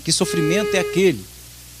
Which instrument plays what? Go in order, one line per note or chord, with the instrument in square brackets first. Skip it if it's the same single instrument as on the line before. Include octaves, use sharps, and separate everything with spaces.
[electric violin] G#4